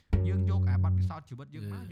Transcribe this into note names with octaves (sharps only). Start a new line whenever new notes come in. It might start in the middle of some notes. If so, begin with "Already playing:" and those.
F#2